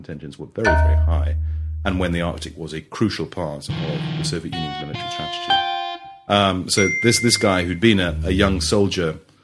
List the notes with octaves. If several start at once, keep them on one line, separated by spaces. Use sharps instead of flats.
D#2 D#5 A#5 F#6 A6
D#3 F3
F#4
F4
G5
C7
D#2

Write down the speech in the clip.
tensions were very, very high and when the Arctic was a crucial part of the Soviet Union's military strategy. Um, so this this guy who'd been a, a young soldier